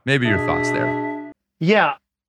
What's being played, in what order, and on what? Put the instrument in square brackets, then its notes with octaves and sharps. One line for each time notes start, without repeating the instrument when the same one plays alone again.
[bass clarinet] B2 [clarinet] D4 [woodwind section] G#4 E5